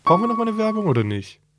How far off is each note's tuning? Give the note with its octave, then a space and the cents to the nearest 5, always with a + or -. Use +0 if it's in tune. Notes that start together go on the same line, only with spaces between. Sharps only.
C#6 +15